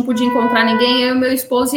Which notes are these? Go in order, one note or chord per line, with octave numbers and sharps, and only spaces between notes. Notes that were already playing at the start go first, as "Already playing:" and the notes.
B4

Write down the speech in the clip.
podia encontrar ninguém, eu e meu esposo